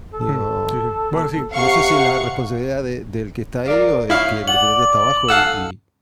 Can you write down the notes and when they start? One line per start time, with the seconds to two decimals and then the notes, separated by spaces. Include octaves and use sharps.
0.13 A4
1.52 C3 F5 F#5 C#6
3.66 A#4 D5 F5
4.10 D#4 E4 C#5 F5
4.48 D5 F#5 F#7
5.29 D#4 A4 F5 F#5 G#5 E6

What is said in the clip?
Digo, Mm, sí, sí. Bueno, sí. No sé si es la responsabilidad de- del que está ahí o del que en definitiva está abajo y, y